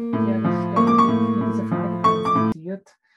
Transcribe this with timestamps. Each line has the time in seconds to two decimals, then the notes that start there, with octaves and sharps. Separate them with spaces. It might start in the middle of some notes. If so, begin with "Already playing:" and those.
Already playing: A#3
0.13 A2
0.44 F3
0.76 A#3 C#6
0.87 D6
0.98 C#6
1.08 A2
1.41 A2
1.71 F3
2.04 A3 C#6
2.25 D6
2.35 A2